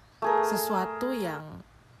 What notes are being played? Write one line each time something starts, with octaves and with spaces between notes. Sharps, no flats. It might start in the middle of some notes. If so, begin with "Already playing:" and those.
A3 G#4 A#4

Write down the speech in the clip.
sesuatu yang